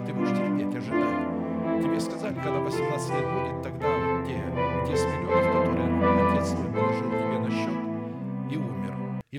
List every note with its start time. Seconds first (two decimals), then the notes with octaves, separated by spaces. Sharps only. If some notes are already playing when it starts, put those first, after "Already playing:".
Already playing: B2 G3 B3
0.18 D4 F4
0.90 F2 E3 A3 C4 D4 F4
1.64 E4
2.37 F2 C3 E3 E4 G4
2.73 F4 A4
3.09 G4 B4
3.82 E2 C3 F3 C4 A4 C5
4.55 B4 D5
4.92 A4 C5
5.28 F2 E3 G3 B3 A4 C5
6.01 B4 D5
6.75 A2 E3 B3 A4 C5
7.11 A4 C5
7.48 E4
8.20 C3 G3 B3